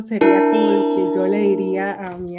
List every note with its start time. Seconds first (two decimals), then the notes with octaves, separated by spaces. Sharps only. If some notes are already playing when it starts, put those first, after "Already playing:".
0.21 D4 E4 A#4 A5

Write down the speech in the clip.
sería como lo que yo le diría a mi